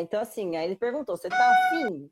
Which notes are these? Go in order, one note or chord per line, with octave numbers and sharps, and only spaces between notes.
F#5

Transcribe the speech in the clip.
Então, assim, aí ele perguntou, você tá afim?